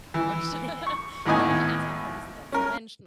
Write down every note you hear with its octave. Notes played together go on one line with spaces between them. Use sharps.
E3
C#6
G#1 D#2 A2 B3 D#5 G#5
C#4 A#4